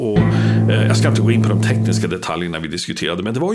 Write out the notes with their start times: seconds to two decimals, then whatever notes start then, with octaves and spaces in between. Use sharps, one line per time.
0.16 A2 E3 F3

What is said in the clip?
Och eh, jag ska inte gå in på de tekniska detaljerna vi diskuterade, men det var